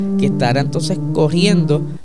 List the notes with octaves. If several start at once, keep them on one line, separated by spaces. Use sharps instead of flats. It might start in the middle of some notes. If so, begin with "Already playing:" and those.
Already playing: G3
D3
C3
D3
D#3
D3
D#3
F3
F3
D#3
D3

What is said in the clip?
que estará entonces corriendo